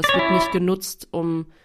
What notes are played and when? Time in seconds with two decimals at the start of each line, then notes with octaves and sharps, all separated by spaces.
0.04 D5
0.09 C#5
0.14 C#4
0.19 E4